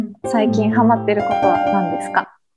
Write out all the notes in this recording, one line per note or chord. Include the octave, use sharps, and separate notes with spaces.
G4 C5
A2
A2
G4
G3 F5
G5
D4 G5
F5
D4 G5
G3